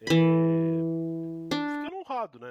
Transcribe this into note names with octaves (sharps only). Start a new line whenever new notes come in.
E3 B5
D4